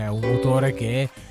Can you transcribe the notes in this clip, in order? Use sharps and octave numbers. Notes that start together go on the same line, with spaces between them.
C#4 G4 B4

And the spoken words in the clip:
è un motore che